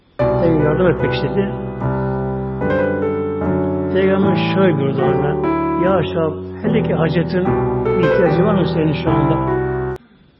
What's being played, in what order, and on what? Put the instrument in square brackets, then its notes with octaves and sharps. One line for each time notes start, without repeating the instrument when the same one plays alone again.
[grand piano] C2 B2 G3 D5
B4
C2 B2 G3 B4
C2 C3 G3
F#2 D3 G3 B4
C5
B4
A4
F#2 D3 F#3
A2 E3 G3
F#4
D2 D3 F#3 G4
E4
F#2 F#3
E2 B2 G3
C2 B2 G3 G4
A4
C5
B4
A4
E2 B2 G3 G4
C2 C3 G3 E4
F#4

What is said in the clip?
Peygamber yardım etmek istedi. Peygamber şöyle buyurdu ona. Ya Aşab, hele ki hacetin bir ihtiyacı var mı senin şu anda?